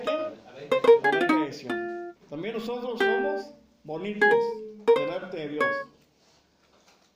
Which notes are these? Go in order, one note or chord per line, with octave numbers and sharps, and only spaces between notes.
D#5
C5
C5
A#4
G#4
G4
F4
D#4
F4
G4
G#4
A#4
A#4
C5
C#5